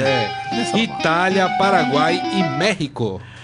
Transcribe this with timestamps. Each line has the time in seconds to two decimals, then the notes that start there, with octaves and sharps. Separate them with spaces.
0.05 G#4 G5
0.52 F4
1.00 D#4
1.31 G#3
1.46 F#5
1.63 A#3
1.78 B3
1.93 C4
2.09 D4
2.24 E4
2.41 E5